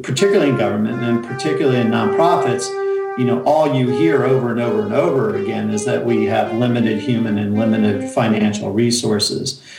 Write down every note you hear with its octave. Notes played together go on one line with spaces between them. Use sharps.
F4
F4
G4
G4
G4
G#4
G#4
G4
G#4
G4
F4
D4
C4
G#3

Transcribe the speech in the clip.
particularly in government and particularly in nonprofits you know all you hear over and over and over again is that we have limited human and limited financial resources